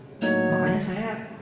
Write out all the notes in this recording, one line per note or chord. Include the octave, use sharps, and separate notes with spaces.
A2 F#3 A#3 D#4 C#5